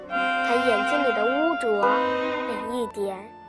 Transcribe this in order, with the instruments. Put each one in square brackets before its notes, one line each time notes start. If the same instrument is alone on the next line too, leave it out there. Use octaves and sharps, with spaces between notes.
[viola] C4 G5 [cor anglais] F5
[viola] C4 D#4 [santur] B4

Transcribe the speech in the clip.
他眼睛里的污浊被一点